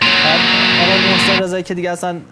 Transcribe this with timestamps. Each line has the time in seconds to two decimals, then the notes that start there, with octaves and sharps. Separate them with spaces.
0.02 A#2 F#3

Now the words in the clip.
بعد آقای محسن رضایی که دیگه اصلا